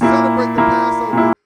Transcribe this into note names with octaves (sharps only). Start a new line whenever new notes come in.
A#2 A#3 E4
A#2 A#3 E4
A#2 A#3 E4